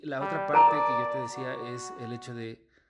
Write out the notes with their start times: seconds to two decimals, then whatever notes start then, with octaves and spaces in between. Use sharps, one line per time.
0.21 G3
0.54 A#4 D5 A5 A#5
1.34 F#4